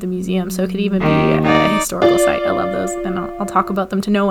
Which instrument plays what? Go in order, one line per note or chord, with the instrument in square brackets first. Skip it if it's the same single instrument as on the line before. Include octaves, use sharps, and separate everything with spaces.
[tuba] F#3
[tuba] D#2 [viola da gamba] D#3 G4
[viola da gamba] D#4 D5
[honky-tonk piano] F4 D5